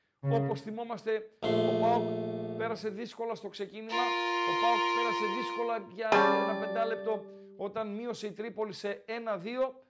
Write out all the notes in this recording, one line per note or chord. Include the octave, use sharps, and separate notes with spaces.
C#3
A#1 A3 C6
F4 A#4
G3 G#3 C#4 D5 A5